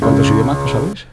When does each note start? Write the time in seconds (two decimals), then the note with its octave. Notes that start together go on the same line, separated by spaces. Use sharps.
0.02 C#2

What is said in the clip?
¿Cuántos idiomas que sabes?